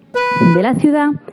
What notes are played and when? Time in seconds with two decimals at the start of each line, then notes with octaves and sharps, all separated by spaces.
0.15 B4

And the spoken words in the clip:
la ciudad,